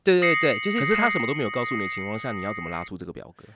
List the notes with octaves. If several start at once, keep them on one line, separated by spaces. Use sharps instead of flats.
D#6 A#6 C7 C#7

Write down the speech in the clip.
对对对，就是。可是他什么都没有告诉你的情况下，你要怎么拉出这个表格？